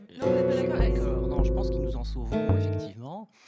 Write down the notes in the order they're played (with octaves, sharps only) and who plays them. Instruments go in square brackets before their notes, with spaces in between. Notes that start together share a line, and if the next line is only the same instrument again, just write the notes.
[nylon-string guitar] F2 B2 F#3
[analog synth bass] G#1
G#1
[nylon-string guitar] D#3 A3
[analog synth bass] G2